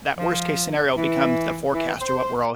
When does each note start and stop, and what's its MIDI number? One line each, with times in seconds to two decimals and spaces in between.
0.18 0.71 53
0.97 1.60 52
1.73 1.91 52
2.02 2.33 72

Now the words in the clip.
that worst case scenario becomes the forecast or what we're all